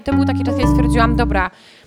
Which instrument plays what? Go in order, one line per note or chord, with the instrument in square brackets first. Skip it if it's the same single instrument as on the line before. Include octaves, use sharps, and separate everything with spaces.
[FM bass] F#2 [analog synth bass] C#4
[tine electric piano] D4 C#5
[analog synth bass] B1 [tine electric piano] C3 D#3 B5 [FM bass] D4